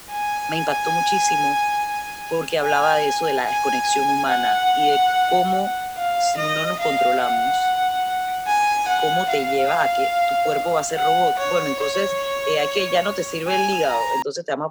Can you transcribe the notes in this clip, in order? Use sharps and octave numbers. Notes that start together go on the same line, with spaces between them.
G#5
G#5
G#5
F#5
F5
D#5
F5
F#5
G#5
F#5
F5
F#5
C#5
C#5
G#5
A#5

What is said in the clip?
me impactó muchísimo porque hablaba de eso, de la desconexión humana y de cómo si no nos controlamos, cómo te lleva a que tu cuerpo va a ser robot. Bueno, entonces eh, hay que ya no te sirve el hígado, entonces te vamos a